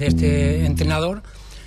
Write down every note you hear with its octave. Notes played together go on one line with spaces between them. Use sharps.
E2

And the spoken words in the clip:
este entrenador